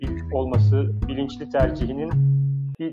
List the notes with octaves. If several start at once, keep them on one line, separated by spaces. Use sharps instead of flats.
E2 E4
G#2
B3
D#3 D#4
A#3
C#3